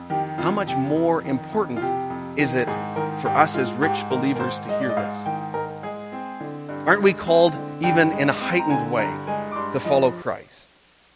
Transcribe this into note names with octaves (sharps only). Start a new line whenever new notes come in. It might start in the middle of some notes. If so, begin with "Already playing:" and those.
Already playing: F2
D#3 G4
F2 F4
C3 G4
F2
D#3
F2
F4
C3 G4
F2
D#3
G#2 G#4
D#3 A#4
G#2 G4
G#3 F4
G#2 G4
D#3 A#4
A#4
G#2 C5
G#3 D#5
D5
D#5
G#2 F5
D#3 G5
G#2 A#4
G#3 G#4
C4
D3
G2
G#3
C4
D3
G2 G5
G#3
C4
A#5
D3 G#5
G2 A#5
G#3 G#5
D6
G2 C6
F3 D#5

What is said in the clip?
how much more important is it for us as rich believers to hear this? Aren't we called, even in a heightened way, to follow Christ?